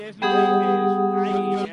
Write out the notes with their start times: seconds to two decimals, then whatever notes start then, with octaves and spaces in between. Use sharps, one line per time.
0.22 G3 B3 G4 G#4 F#5 D#6